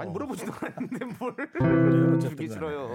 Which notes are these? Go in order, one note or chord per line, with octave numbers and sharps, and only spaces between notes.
C3 E3